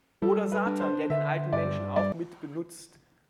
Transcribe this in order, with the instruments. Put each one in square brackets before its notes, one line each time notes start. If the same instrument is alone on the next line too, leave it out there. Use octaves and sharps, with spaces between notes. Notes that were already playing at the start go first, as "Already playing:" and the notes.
[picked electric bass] G3 [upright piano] A4
[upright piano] B4
[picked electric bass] D4
[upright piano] C5
[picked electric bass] D3 [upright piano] E5
[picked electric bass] G2 [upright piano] D5
[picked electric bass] G3 [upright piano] D5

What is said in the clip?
oder Satan, der den alten Menschen auch mit benutzt,